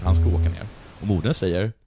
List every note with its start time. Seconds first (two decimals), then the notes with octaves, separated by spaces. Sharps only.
0.05 E2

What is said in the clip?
han ska åka ner. Och modern säger,